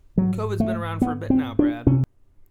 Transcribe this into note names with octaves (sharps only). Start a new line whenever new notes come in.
G#2 F#3
A3
B3
C4
D4
C3 C#4